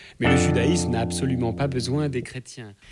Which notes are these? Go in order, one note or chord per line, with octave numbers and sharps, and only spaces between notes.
F2 D4 A4 F#5